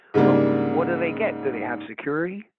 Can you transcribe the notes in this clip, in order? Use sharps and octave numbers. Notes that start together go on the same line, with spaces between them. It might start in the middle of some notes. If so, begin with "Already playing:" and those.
G#2 C#3 G3 A#3 D4